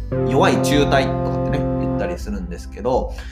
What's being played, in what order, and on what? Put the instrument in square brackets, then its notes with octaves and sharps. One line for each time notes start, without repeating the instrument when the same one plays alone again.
[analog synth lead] C3 [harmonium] F3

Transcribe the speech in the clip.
弱い中退とかってね、言ったりするんですけど、